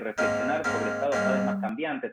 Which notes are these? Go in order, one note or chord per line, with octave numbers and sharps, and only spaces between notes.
G#2 D#3 A#3 C4 C#4
G#2 D#3 A#3 C4 C#4
G#2 D#3 G3 A#3 C#4